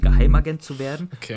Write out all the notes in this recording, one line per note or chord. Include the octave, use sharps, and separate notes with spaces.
F#1